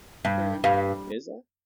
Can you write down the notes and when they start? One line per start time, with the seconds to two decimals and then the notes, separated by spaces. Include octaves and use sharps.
0.25 G2
0.64 G2 F5